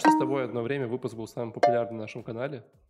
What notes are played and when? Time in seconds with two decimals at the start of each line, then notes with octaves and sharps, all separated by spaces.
0.05 D#4 A#5
1.63 D5 F5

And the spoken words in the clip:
что с тобой одно время выпуск был самым популярным на нашем канале,